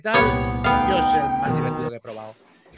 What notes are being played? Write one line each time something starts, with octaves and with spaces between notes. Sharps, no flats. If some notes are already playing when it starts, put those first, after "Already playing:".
C2 A#2 B3 G4 C#5
D2 B3 D#4 F5 G5
B2 D#3